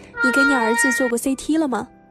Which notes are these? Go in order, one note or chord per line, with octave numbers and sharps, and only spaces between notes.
A#4